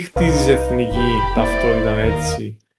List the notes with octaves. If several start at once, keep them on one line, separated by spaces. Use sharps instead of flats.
C2 D#4 B4 F5
F1 G4 B5
A#3 E4 C5 D5
D#2 A#4 D#5 F5